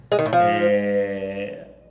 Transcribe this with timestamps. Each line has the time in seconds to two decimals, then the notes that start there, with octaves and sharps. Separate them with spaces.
0.12 G#3
0.19 D#3
0.26 A2
0.33 F3